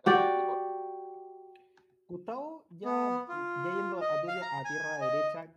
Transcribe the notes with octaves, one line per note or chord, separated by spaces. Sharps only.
F#4 G4 D5
B3
F4
D#5
F5
A#5
G#5
D#5